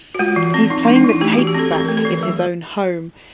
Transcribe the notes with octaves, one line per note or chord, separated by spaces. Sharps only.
F#4
G#3 F4
E3
C4
E3 D#4
G#3 D4
D#4
E3 E4
A3 G4
F#4
E3
G4
C4 A4
E3 A4
A3 A#4
A4
E3 B4
F#3